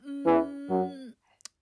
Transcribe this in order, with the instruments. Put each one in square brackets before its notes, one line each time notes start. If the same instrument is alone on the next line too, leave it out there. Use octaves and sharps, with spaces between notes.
[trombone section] E2 E3
F#2 F#3